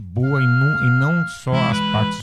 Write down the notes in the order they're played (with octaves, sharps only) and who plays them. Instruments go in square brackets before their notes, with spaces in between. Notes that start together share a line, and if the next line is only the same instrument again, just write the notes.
[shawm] F5
[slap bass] E3 G#3 [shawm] E4
[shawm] B4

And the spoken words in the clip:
boa e não, e não só as partes